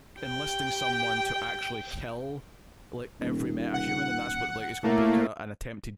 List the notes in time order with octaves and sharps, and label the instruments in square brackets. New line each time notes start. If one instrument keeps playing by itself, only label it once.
[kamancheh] G4 [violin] G5
[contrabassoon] D#1
[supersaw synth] F#5
[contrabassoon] A2 [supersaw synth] A3 A#3